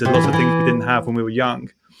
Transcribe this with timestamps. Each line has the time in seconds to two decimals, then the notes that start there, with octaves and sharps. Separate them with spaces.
0.05 C3
0.14 E3
0.24 C#3
0.33 E3